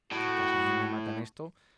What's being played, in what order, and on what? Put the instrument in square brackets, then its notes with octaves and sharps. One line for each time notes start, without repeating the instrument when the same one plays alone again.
[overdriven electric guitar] A2 [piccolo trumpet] F#4